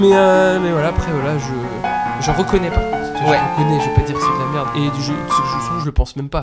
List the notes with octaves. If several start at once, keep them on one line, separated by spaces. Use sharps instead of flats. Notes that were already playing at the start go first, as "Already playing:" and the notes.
Already playing: F#3
B3 G#5 A#5
D#3
D4
F#3
B3
A#2
A#2
F#3
B3 F#5 G#5
A#2
G5
A#2 F#5
F#3
A3 F5
D3 F#5
D3 G#5
G5
F#5 G#5
F3 G5 A5
A3 G#5 A#5
D3 G5 A5
D3
C#6
F3 C6 D6
A#3
A#2
D4
F3
A#3 C6 D6
A#2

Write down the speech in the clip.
Mais, euh, mais voilà, après, voilà, je. Je reconnais par contre. Tu vois, Ouais. Je reconnais, je vais pas dire que c'est de la merde. Et je, ce que je son, je le pense même pas.